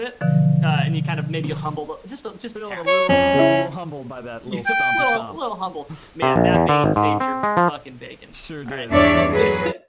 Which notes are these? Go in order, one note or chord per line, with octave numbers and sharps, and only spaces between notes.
B2 D3 E3 F3
C#5
F2 C#4
C#3 E4
G5
C3
A#1
E2
D3
G#1
G#2
C4
G#3
F3
E2 G2 D4 C#5 D5 E5
F#3 G#4 B4